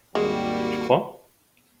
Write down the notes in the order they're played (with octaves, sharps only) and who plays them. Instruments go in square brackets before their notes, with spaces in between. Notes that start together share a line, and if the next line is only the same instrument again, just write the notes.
[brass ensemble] G#1 D#2 G3 [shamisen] G#3 [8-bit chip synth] A#3 F#4